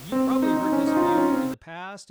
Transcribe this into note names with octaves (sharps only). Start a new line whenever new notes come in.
C4
C4
D#4
D#4
C#4
D#4
F4
D#4
C#4
C4